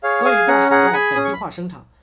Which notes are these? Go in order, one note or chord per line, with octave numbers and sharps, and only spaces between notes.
G#4 C#5 F5
G#4 F5 G#5
C#4 F#5 A#5
G#4 F#5 A#5
G#4 G#5 B5
C#4 D#6
C#6
B5